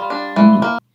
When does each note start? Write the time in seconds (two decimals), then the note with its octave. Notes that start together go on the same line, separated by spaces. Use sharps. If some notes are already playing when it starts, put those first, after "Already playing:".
Already playing: G3 F4
0.10 D4
0.36 E3
0.62 A#3